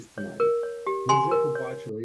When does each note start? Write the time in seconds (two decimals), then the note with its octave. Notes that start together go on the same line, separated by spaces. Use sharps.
0.18 C#5
0.40 A#4
0.63 C#5
0.87 G4
1.09 G4 G#5 C6
1.31 A#4
1.55 C#5